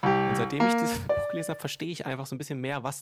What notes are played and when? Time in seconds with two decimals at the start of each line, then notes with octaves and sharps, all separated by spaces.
0.03 C2 G4
0.60 A#3
1.09 D5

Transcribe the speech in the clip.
Und seitdem ich dieses Buch gelesen habe, verstehe ich einfach so ein bisschen mehr, was